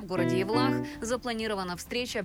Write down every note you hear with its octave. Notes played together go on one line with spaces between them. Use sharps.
B2 E4
B2 D4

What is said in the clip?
в городе Евлах запланирована встреча